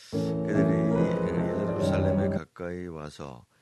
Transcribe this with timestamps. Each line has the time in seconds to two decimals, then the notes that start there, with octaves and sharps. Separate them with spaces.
0.12 A2 E3 A3 C#4 A#4
0.54 A2 E3 A3 C#4
0.91 A#4
0.95 C3 F3 G#3 C4 B4
1.37 C3 F3 G#3 C4
1.68 D5
1.78 F#2 D#3 G3 C#5
1.92 D5
2.06 C#5
2.20 D#3 G3 C#5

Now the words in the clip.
그들이 예루살렘에 가까이 와서